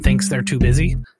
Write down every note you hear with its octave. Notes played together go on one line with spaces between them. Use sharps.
G3
F1